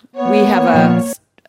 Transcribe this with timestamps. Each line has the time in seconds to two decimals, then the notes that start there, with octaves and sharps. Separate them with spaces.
0.16 A#3 B3 C#5
0.74 A#2 F3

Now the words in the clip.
we have a,